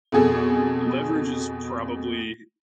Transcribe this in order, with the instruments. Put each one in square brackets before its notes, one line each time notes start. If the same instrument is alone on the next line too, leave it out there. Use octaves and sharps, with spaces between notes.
[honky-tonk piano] F2 B2 G#4 A4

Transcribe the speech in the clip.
um, leverage is probably